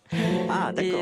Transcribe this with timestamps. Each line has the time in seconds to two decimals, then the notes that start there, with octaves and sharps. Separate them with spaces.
0.12 E3
0.18 A3
0.24 F3
0.30 F#3